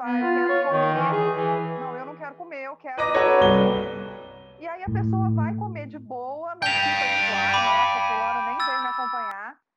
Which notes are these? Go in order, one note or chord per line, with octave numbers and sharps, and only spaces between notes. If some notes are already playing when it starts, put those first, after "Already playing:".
B3
F4
C#5
D#3
E3
G#4
E3
B4 D#5 A#5 D6 A#6
F#4 A4 B4 C#5
C2 G7
A2
G5 A5 G6 F7
B5 D6
E6 A6